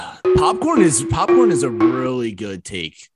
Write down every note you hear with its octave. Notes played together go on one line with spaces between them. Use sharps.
F#4
E4
F4
E4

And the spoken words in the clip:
popcorn is popcorn is a really good take.